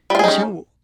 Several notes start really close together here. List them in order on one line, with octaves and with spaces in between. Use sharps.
G3 F4 G#4 D#4 C#4